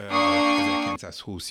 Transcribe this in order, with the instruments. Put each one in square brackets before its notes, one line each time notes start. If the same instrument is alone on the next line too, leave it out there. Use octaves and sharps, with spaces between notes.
[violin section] A#3 D4 G5 C#6 D#6 C7